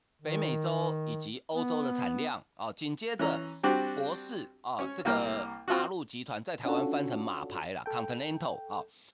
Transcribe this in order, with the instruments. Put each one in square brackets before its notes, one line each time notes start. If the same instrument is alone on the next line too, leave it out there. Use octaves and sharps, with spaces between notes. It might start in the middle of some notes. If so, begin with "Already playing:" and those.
[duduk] D#3
B3
[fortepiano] E3 C#4 A#5
G3 C4 D4 F#4
C#4 C#5
C2 A#3 G5 F6
C4 F4 F#4
[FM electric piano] C#4 D4 F4 F#4 A4
A4 G5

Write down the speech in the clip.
北美洲以及欧洲的产量啊，紧接着。博世啊，这个大陆集团在台湾翻成马牌了，Continental 啊